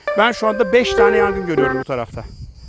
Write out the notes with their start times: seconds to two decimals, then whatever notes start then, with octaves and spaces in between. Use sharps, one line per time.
0.08 D5
0.41 C5
0.84 G4
0.98 A#4
1.58 C4 G4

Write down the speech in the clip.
Ben şu anda 5 tane yangın görüyorum bu tarafta.